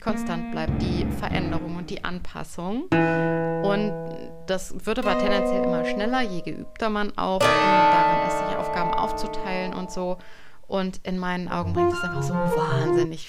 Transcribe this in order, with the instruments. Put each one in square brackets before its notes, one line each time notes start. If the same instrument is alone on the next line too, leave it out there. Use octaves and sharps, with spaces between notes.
[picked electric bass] A#3
C2 F2 A2 D3
F2 D#3
[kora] E3
[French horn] B3 [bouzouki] C5 D#5
[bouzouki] D#3 A3 D4
[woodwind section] F3
F#2
F4
F6
C#3
F3
A#4
C3
F4